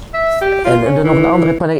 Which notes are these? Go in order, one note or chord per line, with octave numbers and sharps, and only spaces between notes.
E5
G4
F4
C#4
E3
E3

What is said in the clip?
en er nog een andere.